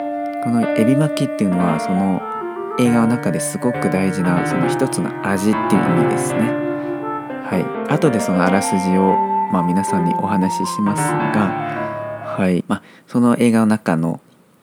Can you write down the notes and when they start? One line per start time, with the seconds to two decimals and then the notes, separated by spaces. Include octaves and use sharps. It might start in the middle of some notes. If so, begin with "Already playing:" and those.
Already playing: D4 F5
0.63 D4 D#5
1.52 A#3 F5
1.60 A3
1.67 A#3
1.96 G5
2.19 A4
2.41 F4
2.56 G4
2.71 A4
2.85 D3 A#4
3.25 D#5
3.29 D5
3.60 D5
3.74 D3 C5
3.89 A#4
4.04 A#4
4.19 A4
4.24 D#3
4.37 D3 F4
4.51 C3
4.63 A#2 D#4
5.52 A2
5.63 A#2
5.74 D3
5.85 C3
5.96 A#2 F4
6.08 D3
6.30 D4
6.41 D4 F4
6.63 F4
6.86 F4
7.01 A4
7.30 C4 C5
7.52 A#3 G4 A4
7.74 A3 A#4
7.90 G3 C5
8.04 A#3 D5
8.19 A#3 D#5
8.33 C4
8.41 G5
8.47 A#3
8.63 A5
9.08 G3
9.53 C6
9.58 A5
9.88 G3
9.98 F3
10.41 A#5
10.64 C6
10.86 D#3 A#5
10.98 D3
11.08 A#2 C6
11.12 A5
11.20 A2
11.31 G5
11.46 G5
11.60 F5
11.75 A2 D#5
12.20 F5
12.24 D#5